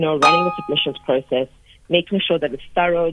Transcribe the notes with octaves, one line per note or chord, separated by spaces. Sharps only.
G#5 D#6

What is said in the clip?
know, running the submissions process, making sure that it's thorough,